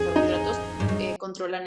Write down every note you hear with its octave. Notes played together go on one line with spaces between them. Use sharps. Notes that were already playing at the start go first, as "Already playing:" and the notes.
Already playing: F2 G#4
D#4
G2
F#2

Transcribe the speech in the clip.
carbohidratos controlan